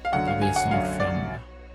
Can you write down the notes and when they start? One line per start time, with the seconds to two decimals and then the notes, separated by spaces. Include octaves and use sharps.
0.05 F5
0.12 F#2 D3 F#3 F#5
0.28 F5
0.42 G#5
0.56 F#5
0.71 F#2 D3 F#3 F5
1.00 D5